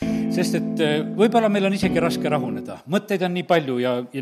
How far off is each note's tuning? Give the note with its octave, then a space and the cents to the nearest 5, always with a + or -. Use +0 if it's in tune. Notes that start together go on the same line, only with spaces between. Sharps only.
E3 +10 A3 +0 C4 -5
D3 +0 F#3 +0 B3 +0